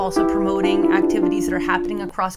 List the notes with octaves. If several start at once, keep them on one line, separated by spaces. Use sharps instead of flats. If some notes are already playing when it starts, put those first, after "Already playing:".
Already playing: G4 B4
E4 G4
D4 F4
E4
D4
D4 F4